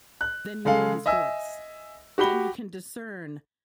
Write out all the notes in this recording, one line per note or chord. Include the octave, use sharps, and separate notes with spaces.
F#6
C#3 G#3 G#4 A4 F5
D#5 E5 G#5 E6
F#4 G4 B5 G7